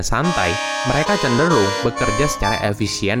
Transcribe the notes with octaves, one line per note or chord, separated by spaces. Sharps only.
C#4 D#4 D5
G#3 B4 C5
A#3 D4 B4
C4 D5 C#6
A5 D6